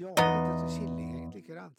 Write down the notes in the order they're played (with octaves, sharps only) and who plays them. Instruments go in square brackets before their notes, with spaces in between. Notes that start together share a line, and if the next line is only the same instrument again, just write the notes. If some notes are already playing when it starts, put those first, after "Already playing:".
[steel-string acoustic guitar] E2 [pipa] B3 D#4 D#5